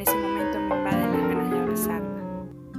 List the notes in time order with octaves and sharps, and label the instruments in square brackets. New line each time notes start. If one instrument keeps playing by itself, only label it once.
[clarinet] E4 [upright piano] B4
[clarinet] E4
[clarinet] D#4 [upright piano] C#5
[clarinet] D#4
[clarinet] D4 [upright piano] C5
[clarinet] A#3
[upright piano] A#4
[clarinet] C4 [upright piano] A4
[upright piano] A#4
[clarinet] B3 [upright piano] A4
[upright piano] G#4
[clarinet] A3 [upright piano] G#4
[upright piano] G#4
[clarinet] G3
F#3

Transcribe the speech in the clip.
ese momento me invaden las ganas de abrazarla